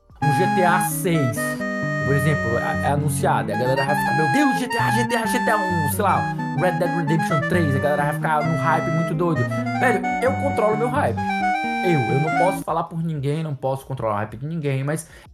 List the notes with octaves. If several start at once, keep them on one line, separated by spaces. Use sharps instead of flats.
C3 G#5
G#3
D#3
C#4
D3 E5
B3 D#5
G3 D#5
D3
F#2
F#3
D3
F#2
C#3
A3
E3
G#5
C#3 A5
A#5
G3 G#5
A5
E4 G#5
C4
A4
A#5
B2 A5
G#5
A5
A#3
A#5
G3 A5
D#4
G2
F#3
G5
D#3 G#5
B3 A5
G5
E3 G#5
C#4 G#5
G#3 A5
G#5
E3 E5
D5
G2 D5
F#3
D#3
A#3
F5
C3 E5
G#3
D#3
C4
A#2 D#5
E5
B3
F5
G5
F#3 F#5
D4 F#5
F5
G2 F#5
F#3
D3
G2
G3 G#5
G5
D#4 F#5
G5
A#3
G#4
E3
F5
C#4 F#5
G5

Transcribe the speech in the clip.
um GTA 6, por exemplo, é é anunciado, a galera vai ficar, meu Deus, GTA, GTA, GTA 1, sei lá, Red Dead Redemption 3, a galera vai ficar no hype muito doido. Velho, eu controlo meu hype. Eu, eu não posso falar por ninguém, não posso controlar o hype de ninguém, mas